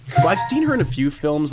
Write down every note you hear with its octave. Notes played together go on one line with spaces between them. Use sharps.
F5
B5
G#5
A#5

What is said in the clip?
well, I've seen her in a few films.